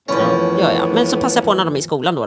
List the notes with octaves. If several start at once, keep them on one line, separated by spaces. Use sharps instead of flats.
F#2 A2 E3 F3 A#3 B3 C#4 C#5